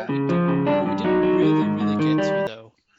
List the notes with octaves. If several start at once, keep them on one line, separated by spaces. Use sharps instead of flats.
C#3
F3
C#3
G2 D4
G2
F#3 D#4
F#3
D#3
G#2
G#2
D#3
G3